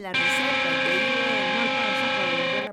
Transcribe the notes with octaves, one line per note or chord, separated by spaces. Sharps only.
C4 C#4